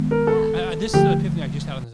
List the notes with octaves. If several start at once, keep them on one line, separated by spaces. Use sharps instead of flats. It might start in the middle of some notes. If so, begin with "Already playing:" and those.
Already playing: D#3 G#3 B3
A#4
A4
D3 F3 A3 G4